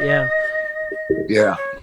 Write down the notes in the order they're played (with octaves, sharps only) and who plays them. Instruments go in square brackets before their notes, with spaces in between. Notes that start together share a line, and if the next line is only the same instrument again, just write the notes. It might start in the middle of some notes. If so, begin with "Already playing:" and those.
Already playing: [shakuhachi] D#5
C#5
C#5